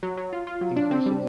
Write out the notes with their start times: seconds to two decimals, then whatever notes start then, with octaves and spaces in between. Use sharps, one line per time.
0.03 F#3
0.17 F#3
0.33 F4
0.47 F4
0.61 F#3
0.76 D4
0.91 C4
1.06 G3